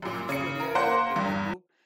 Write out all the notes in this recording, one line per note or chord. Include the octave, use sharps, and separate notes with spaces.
F#2 A#2
C#3 C#7
A#4
A#3 C5 F#5
E2 G2